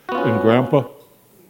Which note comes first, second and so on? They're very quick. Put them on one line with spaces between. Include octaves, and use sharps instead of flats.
F#4 B3 F4 C#4